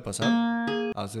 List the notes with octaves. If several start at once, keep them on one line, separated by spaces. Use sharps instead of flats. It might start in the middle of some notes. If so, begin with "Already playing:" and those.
A#3
G#4